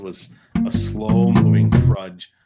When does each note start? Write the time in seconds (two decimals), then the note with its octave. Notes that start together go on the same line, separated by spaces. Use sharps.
0.55 A#3
0.74 G1
1.09 A#2 F#3
1.35 E2 A2
1.72 F1 B2